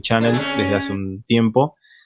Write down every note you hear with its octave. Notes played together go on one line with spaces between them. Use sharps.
D4
G#4
A3
C#4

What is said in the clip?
Channel desde hace un tiempo,